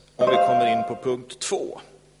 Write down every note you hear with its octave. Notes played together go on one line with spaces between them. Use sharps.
D#5
C5
F5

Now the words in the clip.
om vi kommer in på punkt två.